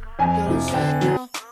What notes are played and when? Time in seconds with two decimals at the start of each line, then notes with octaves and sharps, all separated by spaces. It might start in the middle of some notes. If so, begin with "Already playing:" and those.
0.19 F2 G#5
0.46 C3 F3
0.74 D3 G5
1.01 F#3